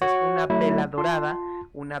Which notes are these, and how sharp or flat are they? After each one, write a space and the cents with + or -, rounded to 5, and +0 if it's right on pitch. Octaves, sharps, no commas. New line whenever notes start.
F#4 +0 C#5 -10
F#3 +25 A3 +15 E4 -15
F4 +0 A5 +0 C6 +0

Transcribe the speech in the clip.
es una vela dorada, una